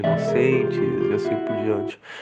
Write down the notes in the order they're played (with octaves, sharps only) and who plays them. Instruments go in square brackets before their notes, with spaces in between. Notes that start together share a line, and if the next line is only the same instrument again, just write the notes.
[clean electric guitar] C3 E3 G#3 D5 E5
A4
G#4 A#4
F4 G4
F4 G4
F4 G4
E4 F#4
E4 F#4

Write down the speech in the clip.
inocentes e assim por diante.